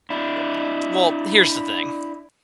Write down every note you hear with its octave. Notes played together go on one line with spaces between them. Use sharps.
D4 E4